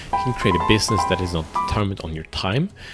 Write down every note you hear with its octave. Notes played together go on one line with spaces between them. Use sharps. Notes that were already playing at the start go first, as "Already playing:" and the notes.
G5 B5
C6
B5
A5 C6
C6
G5 B5
B5 D6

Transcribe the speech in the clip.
you can create a business that is not determined on your time.